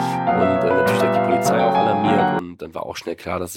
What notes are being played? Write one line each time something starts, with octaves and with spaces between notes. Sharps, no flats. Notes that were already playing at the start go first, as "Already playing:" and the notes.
Already playing: C3 F3 A#3 G5 G#5
G5
B2 F#3 B3 F5
E5
C#5
B4
A#2 G3 B3 F5
E5
F5
F5
C#3 F#3 A3 F5
G5
G#5
D3 F#3 A#3 G5
F#5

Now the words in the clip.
und äh, natürlich direkt die Polizei auch alarmiert und dann war auch schnell klar, dass